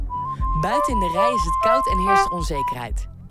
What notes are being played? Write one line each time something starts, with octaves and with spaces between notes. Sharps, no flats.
B5
C6
C6
D5 B5
C6
B5
D5 B5
C6
C6
E5
G4
B5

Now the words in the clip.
Buiten in de rij is het koud en heerst er onzekerheid.